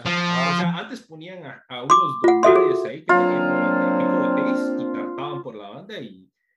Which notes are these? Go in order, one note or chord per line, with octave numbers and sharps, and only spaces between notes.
F3
C6 D6
F4 F#5
F#4 A4 E5 C6
G#4
F#3 A#3 C4 D4 F4